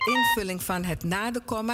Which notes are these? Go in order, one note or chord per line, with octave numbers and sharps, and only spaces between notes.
C6
D6
A#5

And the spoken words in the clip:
invulling van het na